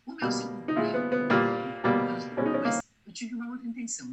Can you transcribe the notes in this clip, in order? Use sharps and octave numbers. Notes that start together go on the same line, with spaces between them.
B2 G3 A#3
D#4
A#2 G#3 E4
B3
B3
A#2 G3 A#3
B2 G3 A#3
B2 G#3 C#4
D#4
C#4
A#3